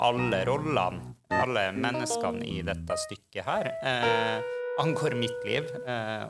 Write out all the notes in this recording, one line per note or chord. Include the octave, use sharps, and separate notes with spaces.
B1 A#5
F#2 A#2 D#5 A5
C3
D#4
A#3
A#3
E2
D#5
E5
A#4 B4